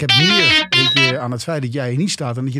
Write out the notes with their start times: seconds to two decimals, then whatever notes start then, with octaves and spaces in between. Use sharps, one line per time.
0.10 G4
0.20 F#4
0.30 F4
0.40 E4
0.50 D#4
0.73 F4
0.97 E4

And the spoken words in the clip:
heb meer, weet je, aan het feit dat jij er niet staat dan dat je